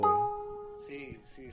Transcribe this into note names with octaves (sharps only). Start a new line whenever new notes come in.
G#4